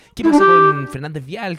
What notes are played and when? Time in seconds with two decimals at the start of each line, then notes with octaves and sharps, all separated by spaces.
0.23 E4
0.31 D4
0.39 G4